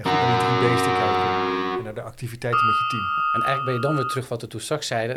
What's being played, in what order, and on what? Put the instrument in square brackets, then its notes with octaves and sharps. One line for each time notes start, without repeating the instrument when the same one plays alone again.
[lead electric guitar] F#4 A#4
[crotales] D6 D#6 F6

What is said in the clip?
En goed naar die drie B's te kijken. En naar de activiteiten met je team. En eigenlijk ben je dan weer terug wat we toen straks zeiden.